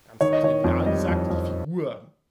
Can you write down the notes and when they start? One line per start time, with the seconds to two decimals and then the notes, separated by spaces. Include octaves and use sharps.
0.21 D#3 C#5
0.33 D#5
0.43 D#3 C#5
0.64 F2
0.86 G3 D#5
1.08 F2
1.30 F2